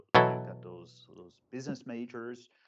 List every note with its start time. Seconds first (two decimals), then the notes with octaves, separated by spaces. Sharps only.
0.15 B2 E3 F#3 E4 A4